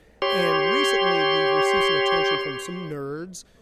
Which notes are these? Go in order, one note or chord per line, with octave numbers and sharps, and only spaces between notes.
G4 C#5 C6